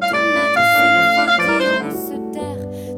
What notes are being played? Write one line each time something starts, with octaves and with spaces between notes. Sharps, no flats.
F5
C3 D5
A#3 D4
C3 F5
A#3 D4
F3
D4
F5
F3 D5
A#4
D4 C5
D3